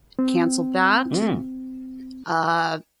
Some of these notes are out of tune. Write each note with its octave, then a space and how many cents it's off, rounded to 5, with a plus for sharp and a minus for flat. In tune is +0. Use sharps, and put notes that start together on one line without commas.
C4 -15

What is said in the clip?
canceled that. Mm. Uh,